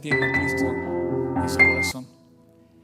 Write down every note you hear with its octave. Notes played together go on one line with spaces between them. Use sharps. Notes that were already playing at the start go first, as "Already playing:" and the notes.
C3 B6
A6
F2 B6
F2
F3
C3
F2
F2 C7